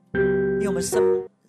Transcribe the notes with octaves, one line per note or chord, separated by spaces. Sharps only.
C#2 F#3 B3 G4 G6
F#4 A#4